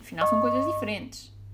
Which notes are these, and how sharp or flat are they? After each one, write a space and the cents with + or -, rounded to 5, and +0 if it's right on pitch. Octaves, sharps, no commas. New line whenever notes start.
D#5 -15 C#6 -20